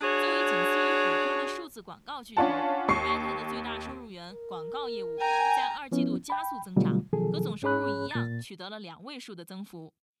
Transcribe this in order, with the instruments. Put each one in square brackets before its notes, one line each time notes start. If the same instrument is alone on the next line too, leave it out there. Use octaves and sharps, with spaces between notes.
[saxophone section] D4 F#4 G#4 C#5
[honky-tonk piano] C#4 D4 F4 F#5 A5
D#2 C#6 C7
[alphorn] A#4
[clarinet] G5 [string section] G#5 [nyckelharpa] A#5
[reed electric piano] F3 B3 C#4 E4
G5 B5
B2 D3 F#3 G3 A3 F4
B2 D#3 F3 F#3 G#4 A4
G#2 C#4 G#4 C#5 B5 F#6
A#2 A6